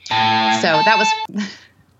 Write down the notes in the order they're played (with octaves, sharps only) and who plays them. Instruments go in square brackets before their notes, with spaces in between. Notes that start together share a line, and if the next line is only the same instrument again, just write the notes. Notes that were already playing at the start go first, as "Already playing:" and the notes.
[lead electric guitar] A2
A4